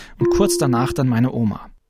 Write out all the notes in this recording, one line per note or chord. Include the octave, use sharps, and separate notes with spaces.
F4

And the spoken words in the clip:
und kurz danach dann meine Oma.